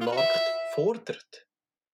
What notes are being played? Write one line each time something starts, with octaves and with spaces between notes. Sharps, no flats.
F4
B4
F#4
E5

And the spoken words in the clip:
Markt fordert,